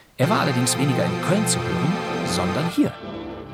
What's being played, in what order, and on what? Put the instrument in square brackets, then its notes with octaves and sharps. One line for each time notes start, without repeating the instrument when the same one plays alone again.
[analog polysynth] B2 F3 A4 G5 D#6 C7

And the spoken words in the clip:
Er war allerdings weniger in Köln zu hören, sondern hier.